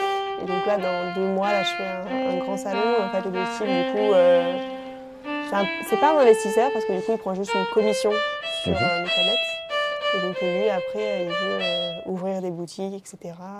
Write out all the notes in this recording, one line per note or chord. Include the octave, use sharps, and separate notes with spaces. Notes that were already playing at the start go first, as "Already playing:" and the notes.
Already playing: G4
G4
F4
F4
C4
A#3
A#3
C4
C4
D4
E4
G4
A4
A#4
C5
D5
E5
F5
E5
D5
D5
C5
C5
D5
E5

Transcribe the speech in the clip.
Et donc là, dans deux mois, là, je fais un, un grand salon. Et en fait, l'objectif, du coup, euh, c'est pas un investisseur parce que du coup, il prend juste une commission sur Mhm. euh, mes tablettes. Et donc lui, après, euh, il veut euh, ouvrir des boutiques, etc.